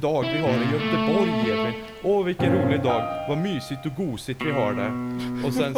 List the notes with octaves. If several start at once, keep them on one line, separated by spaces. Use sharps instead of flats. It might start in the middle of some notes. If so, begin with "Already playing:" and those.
E4
A#2
A3
A3
G2 A#2 F3 C4 C#4
D#5 F5 G5 D#6
B2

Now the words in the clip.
dag vi har i Göteborg Edvin. Åh vilken rolig dag. Vad mysigt och gosigt vi har det Och sen